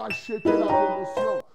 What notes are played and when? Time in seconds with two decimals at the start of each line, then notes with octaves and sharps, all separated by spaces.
0.10 E7
0.45 G3 D#4 E4 G#4 B4
0.69 C#5 G5 A#5
1.17 C5